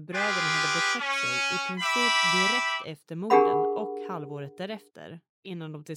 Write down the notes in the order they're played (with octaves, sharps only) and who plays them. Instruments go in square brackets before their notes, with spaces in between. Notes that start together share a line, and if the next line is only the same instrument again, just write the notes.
[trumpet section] F4 G4 G#4 B4
C#4
G4 E5 B5 D6
[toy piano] D4 G4 G#4 A#4 F#5 B5